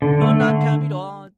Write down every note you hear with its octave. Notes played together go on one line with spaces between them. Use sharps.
D3
A3
D3